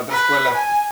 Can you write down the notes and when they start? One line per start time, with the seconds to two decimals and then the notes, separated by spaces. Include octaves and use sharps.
0.11 B4
0.54 G#5